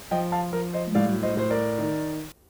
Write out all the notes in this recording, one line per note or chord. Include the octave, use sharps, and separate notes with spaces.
F3 D#5 G5
F5 A5
F3 A#4
C5 D#5
A2 D5 F5
C5 D#5
A2 C5
A#4 D5
D#3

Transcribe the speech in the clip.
ううんん